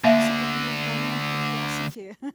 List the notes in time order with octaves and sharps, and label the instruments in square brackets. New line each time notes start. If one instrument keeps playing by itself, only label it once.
[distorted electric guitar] D2 D3 [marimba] A#3 E5 F5